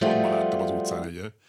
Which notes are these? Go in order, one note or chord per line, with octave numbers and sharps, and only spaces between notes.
F3 G3 A3 F4 F#4 G#4